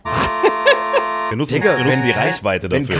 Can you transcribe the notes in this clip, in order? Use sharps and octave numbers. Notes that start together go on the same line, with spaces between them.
A3 F4 A#5 D6
F#4 C#5 G#5 A#5